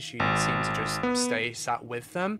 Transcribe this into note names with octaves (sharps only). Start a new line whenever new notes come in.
G#1
B3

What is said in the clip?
She seemed to just stay sat with them.